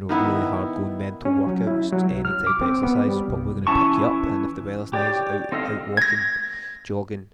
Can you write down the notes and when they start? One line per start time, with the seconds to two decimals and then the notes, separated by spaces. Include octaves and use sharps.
0.09 D#3 B3 E4
1.25 C#4
1.47 F#3
1.67 E4
1.93 F#3
2.10 C2
2.25 F6
2.47 D6
2.61 C4
2.83 B3
3.08 G3
3.28 C2
3.67 E3 C#4 E4 A5 C#6
4.93 G4 C#5 D5
5.52 C4 D#4 A4 D#5 F5
5.97 G#6 A#6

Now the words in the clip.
know, really hard going mental workouts. Any type of exercise is probably going to pick you up. And if the weather's nice, out out walking, jogging,